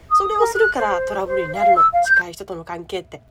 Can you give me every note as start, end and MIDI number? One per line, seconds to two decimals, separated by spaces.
0.10 0.35 87
0.38 0.51 70
0.54 0.70 90
0.77 1.16 72
1.26 1.50 72
1.54 1.73 77
1.76 1.87 88
1.92 2.04 77
2.06 2.17 91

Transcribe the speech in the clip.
それをするからトラブルになるの。近い人との関係って。